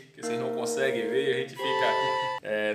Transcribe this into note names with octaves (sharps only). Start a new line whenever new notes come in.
A#3 D#4 A#4 F5
G4 A4 C5 A5 B5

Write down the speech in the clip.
que vocês não conseguem ver, a gente fica é,